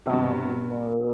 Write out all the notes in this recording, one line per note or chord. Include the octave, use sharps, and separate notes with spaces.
G2 C3 F#3